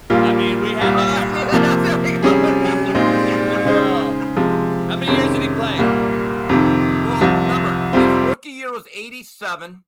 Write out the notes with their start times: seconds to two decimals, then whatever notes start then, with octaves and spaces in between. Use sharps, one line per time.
0.10 A#1 A#2 G3 A#3 F4
0.81 C2 A#2 G3
1.52 C3 F3 A#3
2.23 C3 G3 C#4 G#4
2.94 A#2 G#3 C4 D#4 G#4
3.65 C#3 G#3 D#4 G#4 C5
4.37 C3 F3 G#3
5.07 F2 C3 D#3 G#3 C#4
5.78 C2 A#2 G3 A#3
6.49 F2 C3 D#3
7.21 C2 C3 F3
7.93 F2 C3 G3 C4 F4